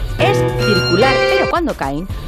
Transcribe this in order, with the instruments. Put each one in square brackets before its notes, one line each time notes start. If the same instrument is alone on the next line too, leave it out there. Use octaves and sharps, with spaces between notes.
[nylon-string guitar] B2 E3
[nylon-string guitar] B2 [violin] F6
[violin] G4 [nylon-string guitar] C5